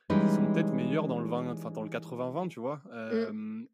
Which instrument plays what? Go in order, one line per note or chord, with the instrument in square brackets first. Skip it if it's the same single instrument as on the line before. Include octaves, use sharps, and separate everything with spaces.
[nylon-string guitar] E3 G3 G#3 C#4 D#4 B4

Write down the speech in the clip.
qui sont peut-être meilleurs dans le 20, enfin dans le 80-20, tu vois, euh, mm.